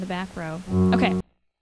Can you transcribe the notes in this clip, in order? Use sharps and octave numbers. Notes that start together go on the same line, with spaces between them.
F#2